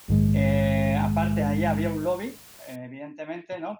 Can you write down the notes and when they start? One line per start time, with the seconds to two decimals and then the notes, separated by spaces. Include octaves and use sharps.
0.08 A#1 G#2 D#3 G#3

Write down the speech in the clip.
eh, aparte ahí había un lobby, evidentemente, ¿no?